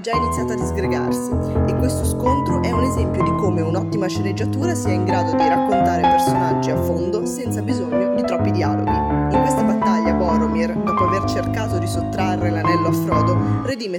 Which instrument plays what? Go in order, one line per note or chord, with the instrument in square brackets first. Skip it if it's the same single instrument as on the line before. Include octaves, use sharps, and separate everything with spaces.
[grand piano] E2 C6
B2
E2
B2
B3
F1
F1
F1
F1
F1 B5
F2
F1 C6
F1
E3 C6
G#2
E3
E3
G#2
G#2
B3
G#2
C4 A5
C4
G#5
C4
F5
F2
C4 G#5
C3
A5
C3
C5
F2
F3
B3
G#2
B3
B3 D5
B3
E5
G#2
G#2
D2 A5
D3
C4 A5
A3
A3 B5
D2
A3 B5
A3
G#3
D6
G#1 C6
D6
G#1
G#1
G#1
G#1
G#2
G#2
E3 C6
E3
A1 C6
G#2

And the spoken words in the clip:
già iniziato a disgregarsi e questo scontro è un esempio di come un'ottima sceneggiatura sia in grado di raccontare personaggi a fondo senza bisogno di troppi dialoghi. In questa battaglia Boromir, dopo aver cercato di sottrarre l'anello a Frodo, redime